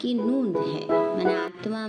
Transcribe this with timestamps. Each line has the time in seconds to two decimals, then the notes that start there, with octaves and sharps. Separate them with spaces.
0.18 E4 G#4 B4
0.54 E4 G#4 B4
0.89 E4 G#4 B4 E5
1.25 E4 G#4 B4 F#5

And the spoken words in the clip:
की नूंद है। माना आत्मा